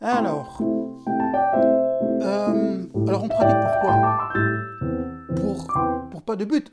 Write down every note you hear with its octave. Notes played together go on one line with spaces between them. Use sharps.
C3 A3 C4 E4 G5 C6
C3 A3 C4 E4
C3 A3 E4 G5
A5
D5 G5
C3 A3 E4 C5 E5
C3 A3 E4
C3 A3 E4
A2 G3 E4
E5
A2 G3 E4 D5 G5
E5
G5
A5
A2 G3 E4 G5 C6
A5 D6
C6 E6
G6
A2 G3 E4 E6 A6
E2 E3 C4
E2 E3 C4
D6
E2 E3 C4 G5 C6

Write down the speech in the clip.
Alors, euh, alors on pratique pourquoi? Pour, pour pas de but.